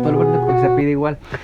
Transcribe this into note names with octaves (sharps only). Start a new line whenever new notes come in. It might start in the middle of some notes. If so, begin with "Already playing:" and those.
Already playing: B2 B3
G#4
F#4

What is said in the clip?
solamente porque se pide igual.